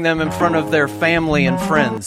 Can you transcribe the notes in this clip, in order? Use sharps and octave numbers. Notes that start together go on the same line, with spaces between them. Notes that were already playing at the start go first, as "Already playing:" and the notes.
F2
F#2
G#2
C#3
F3
F#3
G3
A3